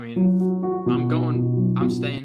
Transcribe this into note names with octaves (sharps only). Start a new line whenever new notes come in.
F#3
F#4
F#4
B2
D#4
B2
F#3
B2